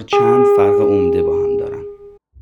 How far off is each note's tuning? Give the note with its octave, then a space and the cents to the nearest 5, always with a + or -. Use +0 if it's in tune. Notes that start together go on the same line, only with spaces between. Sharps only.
G#4 -40